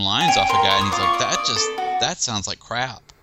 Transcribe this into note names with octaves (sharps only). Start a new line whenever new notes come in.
G#5
C#5 G5
A#4 C6
C#5 C#6
D#6
F4 D6
C#6
D5 D#6
D5
A4
F#4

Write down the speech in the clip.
lines off a guy and he's like, that just, that sounds like crap.